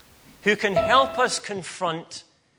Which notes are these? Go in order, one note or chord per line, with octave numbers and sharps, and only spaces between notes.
E5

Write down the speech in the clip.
who can help us confront